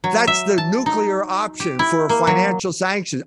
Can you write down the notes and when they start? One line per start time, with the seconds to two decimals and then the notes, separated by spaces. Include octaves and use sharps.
0.04 F#3
0.27 E5
0.58 A5
0.86 D#4
1.60 G4
1.79 E4
2.09 A#3
2.27 F#3